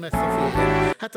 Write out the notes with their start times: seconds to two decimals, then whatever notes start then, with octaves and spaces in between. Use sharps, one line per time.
0.13 A#1 A3 C#4 F#4 G4 A4
0.55 G#1 D4 E4 C#5 A5